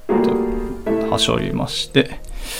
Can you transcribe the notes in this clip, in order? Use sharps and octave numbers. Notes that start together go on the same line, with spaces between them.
G3 A3 A#3 F4 F#4 G#4
A3 E4 E5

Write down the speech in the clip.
っと、端折りまして、